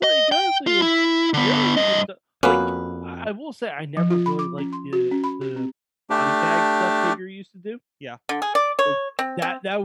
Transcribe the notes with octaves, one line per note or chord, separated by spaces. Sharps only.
D#5
G5
F4
E4
D3 B3
G2 D#5
F2 A#3 B3 C#4 F#4 B4
F3
F4
B5
D6
C#4
C6
F#4
C#4
B5
G4
C4
A3 D4 G4
D3
G#4
D5
C#5
C4
C4